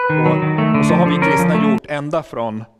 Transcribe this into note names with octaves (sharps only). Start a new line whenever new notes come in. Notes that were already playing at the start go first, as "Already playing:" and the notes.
Already playing: B4
D#3
F#3
D#3
A3
D3
F3
D3
C#4 A#4
F3
A3